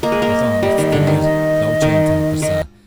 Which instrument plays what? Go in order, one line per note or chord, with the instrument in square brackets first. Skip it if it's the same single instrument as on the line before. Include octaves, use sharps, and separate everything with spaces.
[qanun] A#3 [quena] D#5
[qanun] G#3
A#3
G3
D#3
D3
D#3
[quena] D#5
[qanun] D#3
[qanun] D#3 [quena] D#5